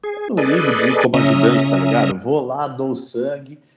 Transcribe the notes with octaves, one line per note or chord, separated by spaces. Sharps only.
G#4
G#4 A4 B4 D5 D#5
C#3 C#4 E5 A#5 D#6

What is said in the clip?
Eu não ligo de ir como ajudante, tá ligado? vou lá, dou sangue.